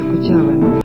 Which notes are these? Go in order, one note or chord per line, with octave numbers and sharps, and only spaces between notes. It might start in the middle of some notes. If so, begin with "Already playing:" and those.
Already playing: C3 G3 E4
A2 E3 G3
C3 E3 G3 E4 A4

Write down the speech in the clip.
escuchaba, ¿no?